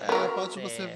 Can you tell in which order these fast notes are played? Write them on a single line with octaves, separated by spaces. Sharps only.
B3 A#4 F#3